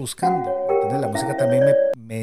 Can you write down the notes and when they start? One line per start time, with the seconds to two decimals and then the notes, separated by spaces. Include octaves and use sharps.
0.23 C#4 F#4 F#5
0.47 C#5
0.69 G4 A#4 G5
0.92 C#4
1.15 C#4 E4 E5
1.38 C#5
1.50 C#5
1.61 C#5 D5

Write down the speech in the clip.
buscando. ¿Me entiendes? La música también me, me